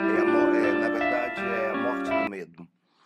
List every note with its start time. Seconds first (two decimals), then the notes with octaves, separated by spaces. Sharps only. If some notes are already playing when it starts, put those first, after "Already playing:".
Already playing: G3 E4
0.14 F4
0.28 D4
0.39 D5
0.64 A4 D5
1.01 E5 F5
1.37 G3
1.74 C#4
2.07 E5
2.11 E4 F5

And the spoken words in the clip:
É, a, é na verdade é a morte do medo.